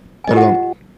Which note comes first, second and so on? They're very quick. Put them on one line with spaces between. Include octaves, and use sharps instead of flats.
G#5 D#5 F4 G4 F#5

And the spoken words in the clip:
Perdón.